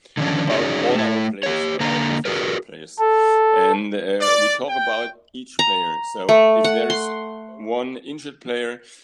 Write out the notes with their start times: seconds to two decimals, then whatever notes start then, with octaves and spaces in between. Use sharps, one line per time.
0.17 D3 D#3 F3 A#3 C#4 D4
0.50 C#4 D#4 F#4 G#4 C#5 D5
0.95 A3 E4
1.43 G4 C#5
1.80 D3 A#3 A#5
2.25 F#4 G#4 A#4 B4
2.99 A4
4.20 D5
4.69 G5
5.59 A#5
6.29 A3
6.64 F#5
6.90 C6